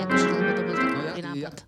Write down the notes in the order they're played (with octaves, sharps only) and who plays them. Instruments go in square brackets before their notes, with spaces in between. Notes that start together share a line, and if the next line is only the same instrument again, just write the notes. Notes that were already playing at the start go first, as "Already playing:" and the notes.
Already playing: [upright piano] F#3
[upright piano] G#3 [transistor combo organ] C4 E4
[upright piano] A#3
[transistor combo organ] G3
C4 E4